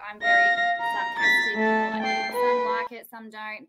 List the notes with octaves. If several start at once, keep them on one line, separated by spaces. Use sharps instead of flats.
F5 A#6
A#5
A6 B6
A3 A5
G5 C7
B4